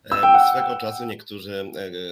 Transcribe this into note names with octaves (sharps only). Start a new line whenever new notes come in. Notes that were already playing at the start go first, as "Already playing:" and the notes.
E6
G5
F#5